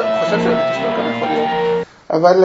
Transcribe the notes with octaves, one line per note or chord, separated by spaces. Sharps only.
A2 E5
F3 A#3
C3 E5
G3 A#3
A#2 F5
G3 A#3 G5
F2 A#4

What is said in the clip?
חושב שהוא אוהב את אשתו, גם יכול להיות. אבל